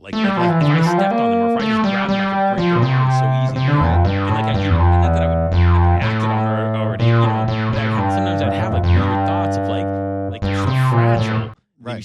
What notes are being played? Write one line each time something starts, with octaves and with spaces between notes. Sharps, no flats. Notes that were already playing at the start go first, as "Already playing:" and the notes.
A3
G3
F3
E3
D3
E3
F3
G3
A#3
A3
G3
G3
F3
A#2
C3
C3
D3
E2
F2
G2
A2
G2
E2
F2
E2
F2
A2
A#2
A2
A2
A2
G2
A2
G2
A2
F2
F2
G2
G2
C3
A#2
A2